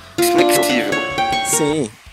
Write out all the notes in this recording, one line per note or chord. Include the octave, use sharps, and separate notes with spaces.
F4
D4
E5
F#5
C#5
G5
C#6
A#4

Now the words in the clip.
flexível. Sim.